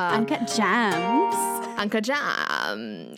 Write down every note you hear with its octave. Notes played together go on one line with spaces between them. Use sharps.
C#3
G3
G3 A#3 A#4
G3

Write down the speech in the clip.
Uncut gems. Uncle Jam.